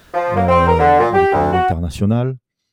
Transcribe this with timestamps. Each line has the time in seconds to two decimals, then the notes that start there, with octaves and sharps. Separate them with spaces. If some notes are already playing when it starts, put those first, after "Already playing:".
0.14 F3
0.36 A#3
0.48 C4
0.67 A#4
0.79 D3
0.99 A#2
1.14 G4
1.32 D2
1.53 F#4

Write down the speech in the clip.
euh, il est quand même international.